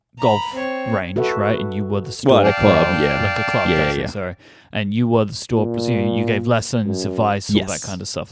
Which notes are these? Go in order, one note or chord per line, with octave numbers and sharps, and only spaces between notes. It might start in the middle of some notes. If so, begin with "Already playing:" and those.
A#5 B5
C4 C#5
F#4 A4 B4 E5
D5 F5 G5 A5
A#2
F#2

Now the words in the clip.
golf range, right? And you were the store Well, at a club, pro, yeah. like a club. Yeah, that's yeah, it. Sorry, and you were the store. You, you gave lessons, advice, all that kind of stuff.